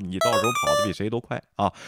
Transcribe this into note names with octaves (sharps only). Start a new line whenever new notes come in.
E5
C#5
D#6
D6
D5